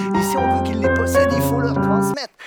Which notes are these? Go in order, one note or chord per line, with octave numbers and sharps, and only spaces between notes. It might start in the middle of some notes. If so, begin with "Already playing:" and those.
Already playing: G3
A#5
F2 G5
F2 C5
C#5
C#3
G3